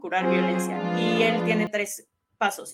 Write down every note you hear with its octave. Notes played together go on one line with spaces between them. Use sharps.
F#3 C4 F4 G#4 C5
F3 G#3 B3 D4 F4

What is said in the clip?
Curar violencia. Y él tiene tres pasos.